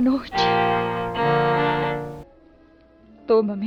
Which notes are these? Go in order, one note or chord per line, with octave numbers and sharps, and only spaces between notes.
A#2 F3 A#3 G4
D3 F3 A#3
D4